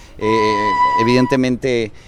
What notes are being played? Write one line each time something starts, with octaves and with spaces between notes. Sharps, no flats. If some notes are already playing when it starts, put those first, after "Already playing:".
B5